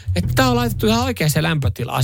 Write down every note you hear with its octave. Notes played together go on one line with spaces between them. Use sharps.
E1 G#2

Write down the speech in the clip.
että tää on laitettu ihan oikeaan lämpötilaan.